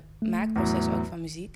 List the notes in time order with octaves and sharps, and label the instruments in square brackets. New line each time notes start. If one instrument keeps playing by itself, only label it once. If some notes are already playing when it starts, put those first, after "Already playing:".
[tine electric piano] A3
[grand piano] E2 A2 F#3